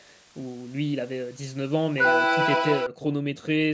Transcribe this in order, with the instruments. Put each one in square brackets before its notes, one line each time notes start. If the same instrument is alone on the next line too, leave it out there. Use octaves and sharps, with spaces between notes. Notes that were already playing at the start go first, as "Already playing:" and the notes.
[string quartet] E4 B4 [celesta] G5 F#6